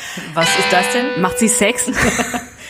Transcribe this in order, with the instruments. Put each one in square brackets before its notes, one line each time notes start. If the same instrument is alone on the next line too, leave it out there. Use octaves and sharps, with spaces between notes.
[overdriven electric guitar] B4 G5